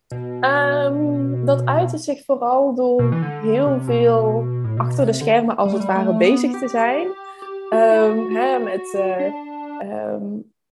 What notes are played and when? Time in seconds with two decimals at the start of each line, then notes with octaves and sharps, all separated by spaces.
0.11 B2
2.99 B2
3.12 E3
3.22 D3
3.43 D3
3.66 C3
3.87 B2
4.64 A2
4.77 B2
4.99 C3
5.21 D3
5.65 G3
5.72 A3
5.80 G3
5.95 A3
6.25 B3
6.54 G4
7.42 G4
7.73 F#4
7.91 E4
8.01 F#4
8.31 F#4
9.19 D4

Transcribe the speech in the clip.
Um, dat uitte zich vooral door heel veel achter de schermen als het ware bezig te zijn. Um, hè, met uh, um,